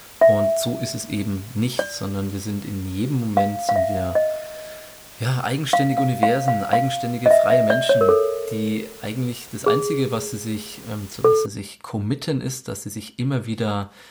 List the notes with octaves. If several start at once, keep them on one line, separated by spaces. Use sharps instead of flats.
E5
D5
F5
F5
E5
D#5
F5
F5
F5
F5
F5
D#5
E5
E5
D5
C#5
A#4
A4
G#4
A4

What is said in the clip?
Und so ist es eben nicht, sondern wir sind in jedem Moment sind wir ja eigenständige Universen, eigenständige freie Menschen, die eigentlich das einzige, was sie sich ähm, zu was sie sich committen, ist, dass sie sich immer wieder